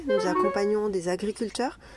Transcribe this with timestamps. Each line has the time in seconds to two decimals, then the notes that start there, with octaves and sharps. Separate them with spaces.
0.09 C5
0.18 A4
0.26 D#4
0.35 F#4
0.44 C#5